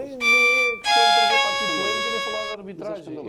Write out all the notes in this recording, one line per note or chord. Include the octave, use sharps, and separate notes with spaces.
D6
F5 G#5
C#5